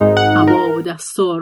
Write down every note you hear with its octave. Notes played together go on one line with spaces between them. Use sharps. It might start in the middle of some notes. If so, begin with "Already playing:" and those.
Already playing: G#1 G#2 G#3 D#4
F#5
A#4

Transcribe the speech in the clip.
عبا و دستار